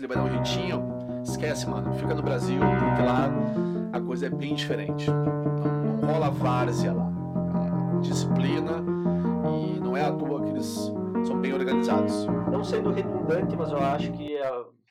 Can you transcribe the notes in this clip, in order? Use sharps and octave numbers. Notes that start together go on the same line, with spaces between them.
C2
B2
F#3
B2
B2
B2
C2
B2
C2
C2
C2
C2
F#3
C2
B2
B2
D3
A3
F3
A3
F3
F3
D3
D3
D3
D3
D3
D3
D3
D3
A3
D3
F1
F1
F3
F2
F2
F1
F2
F2
F1
F3
F1
F2
F3
F3
F3
F2
A#3
D#3
F#3
F#3
D#3
D#3
G#2
A#3
G#2
F#3
A#3
F#3
F#3
A#3
G#2
G#2
A#1
A#1
F#3
A#1
G#2
D#3
A#1
D#3
A#1
A#1